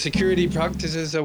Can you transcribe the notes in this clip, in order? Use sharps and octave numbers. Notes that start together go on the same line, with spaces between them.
C#2 F#3 G#3 B3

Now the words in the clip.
security practices that